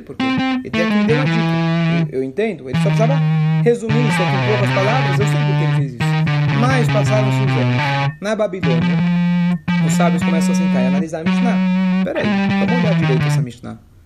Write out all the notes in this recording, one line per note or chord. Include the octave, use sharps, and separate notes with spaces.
C4
C4
A3
G#3
D3
E3
E3
D#3
D3
F3
E3
C#3
C3
B2
B2
C3
D3
C#3
D3
D#3
D3
D3
C#3
D3
C#3
C3
C3
B2
D3
C#3
E3
F3
E3
F3
F3
E3
F3
F#3
F#3
G#3
G3
G3
F3
E3
D#3
D3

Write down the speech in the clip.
por quê. Ele aqui me deu uma dica. Eu, eu entendo, ele só precisava resumir isso aqui em poucas palavras, eu sei por que ele fez isso. Mas passaram-se os anos, na Babilônia, os sábios começam a sentar e analisar a Mishnah. Peraí, vamos olhar direito essa Mishnah.